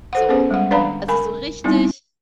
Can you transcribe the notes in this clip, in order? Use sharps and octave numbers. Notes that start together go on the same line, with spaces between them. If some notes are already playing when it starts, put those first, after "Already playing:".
A4 C5 F#5
B3 C#4 G#4 B4 C5
G3 G#3 F#5
D4 B4 D5 F5 A#5 B5
A#4 G#5 B5
G3 B3 C4 D#4 E4